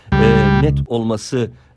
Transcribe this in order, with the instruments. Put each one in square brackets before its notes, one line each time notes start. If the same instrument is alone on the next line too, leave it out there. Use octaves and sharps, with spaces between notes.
[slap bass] C#2 [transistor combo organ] G3